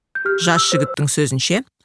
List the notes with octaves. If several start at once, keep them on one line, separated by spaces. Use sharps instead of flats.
G6
G4 F6
E6
C5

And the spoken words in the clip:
Жас жігіттің сөзінше